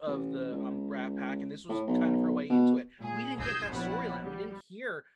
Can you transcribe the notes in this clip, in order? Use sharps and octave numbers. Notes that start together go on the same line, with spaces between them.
A1
C#2
A2
B1
B2
A#2 G#4
D#6 E6 G6 G#6 A#6 C7
A#1 G3 B3 E4 C#5 F#5
G3